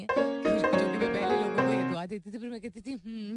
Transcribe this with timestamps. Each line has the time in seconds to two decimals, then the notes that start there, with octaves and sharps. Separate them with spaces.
0.09 C5
0.16 A#3 C#4 C#5
0.45 A#3 D#4 D#5
0.64 C5
0.73 F#3 C#4 C#5
1.01 A#3 A#4
1.22 F#4
1.29 A#3 G#4
1.58 C3 C4 C5